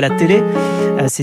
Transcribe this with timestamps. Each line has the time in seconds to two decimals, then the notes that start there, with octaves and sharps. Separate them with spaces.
0.09 F#3 A4
0.33 G#3
0.40 F3
0.55 C#4
0.71 F3
0.79 G#3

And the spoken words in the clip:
la télé. Euh, c'est